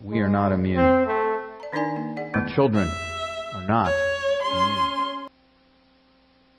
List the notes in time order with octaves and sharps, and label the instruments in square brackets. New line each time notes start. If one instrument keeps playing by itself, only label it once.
[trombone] G#3
C4
A3
[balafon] D5 A#5
D#3 D4 D#4 A#4 D5 G#5
A#3
G#4 D5 F#5
D#3 A3 B3 E4
[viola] E5
C#5
C#4 C6